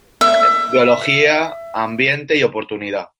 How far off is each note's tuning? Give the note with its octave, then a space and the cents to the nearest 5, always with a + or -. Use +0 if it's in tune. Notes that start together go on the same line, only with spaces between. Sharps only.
E5 +20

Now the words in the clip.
eh, biología, ambiente y oportunidad.